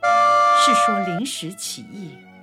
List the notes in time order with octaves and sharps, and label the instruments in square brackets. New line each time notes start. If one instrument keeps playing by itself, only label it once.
[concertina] D5 F5